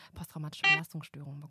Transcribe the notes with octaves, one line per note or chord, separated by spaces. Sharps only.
G4